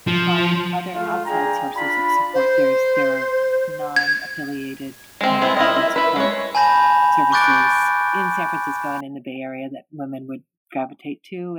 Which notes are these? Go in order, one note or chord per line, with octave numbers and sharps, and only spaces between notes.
F3
G#3 A3 F4
D4 G#4 G5 A#5
D4 F4 B5
C5
G#6
G#3 C4
G#3 B3 C4 E4
E4 F4 D#5
E4
E4 B4
G#3 C#5
G#5 A5 B5 G6 A#6
C#6 D6 F#6 G6 A6 D7